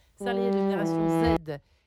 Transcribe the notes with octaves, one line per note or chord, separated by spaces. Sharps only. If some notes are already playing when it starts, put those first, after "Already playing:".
G3
E3